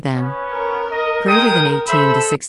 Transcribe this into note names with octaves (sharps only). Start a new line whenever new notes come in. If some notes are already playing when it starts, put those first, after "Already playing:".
B3 C#4
A#4
D#5
G#3 A#4 G5 D#6
A4 C5 E5 B5 E6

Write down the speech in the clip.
than. Greater than 18 to 6